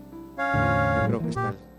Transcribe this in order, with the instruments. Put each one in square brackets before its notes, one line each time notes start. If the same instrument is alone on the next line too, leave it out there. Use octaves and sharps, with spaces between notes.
[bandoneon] C#4 C#5 F5
[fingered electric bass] E2 A2 D3
A2 F#3 G#3
E3 A#3
[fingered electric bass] A#2 [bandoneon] G4